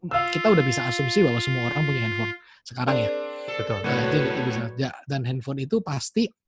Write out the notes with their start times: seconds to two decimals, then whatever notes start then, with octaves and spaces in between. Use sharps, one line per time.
0.11 F4 F5 E6
2.87 C4 D4 G#4 A#4 D5
3.48 A4
3.84 A2 D3 F#3 A3 B4 C#5 F#5